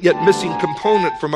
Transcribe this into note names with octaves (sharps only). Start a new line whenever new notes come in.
D2 D3 G3 B3 G5 A5
G#5 A#5
G5 A5